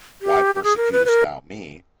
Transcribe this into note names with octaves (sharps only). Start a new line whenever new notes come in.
G4
G4
G#4
A#4
B4
B4
A#4